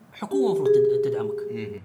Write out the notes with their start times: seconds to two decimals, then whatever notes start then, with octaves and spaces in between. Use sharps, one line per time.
0.31 G4
0.66 G#4